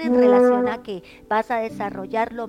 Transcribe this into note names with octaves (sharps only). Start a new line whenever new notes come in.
A#3
B3